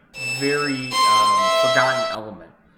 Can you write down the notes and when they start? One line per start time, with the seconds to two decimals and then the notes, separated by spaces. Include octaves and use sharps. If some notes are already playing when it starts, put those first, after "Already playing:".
0.17 E7
0.92 C6
1.39 E5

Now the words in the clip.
very um, forgotten element.